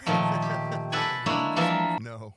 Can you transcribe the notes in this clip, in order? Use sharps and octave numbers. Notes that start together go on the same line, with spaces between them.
A#2 D#3 F3 A3
G4
A4 B4 D5 F#5 G#5
G#3 A#3 D4 E4 C#5
E3 F3 A#3 F4 D5 E5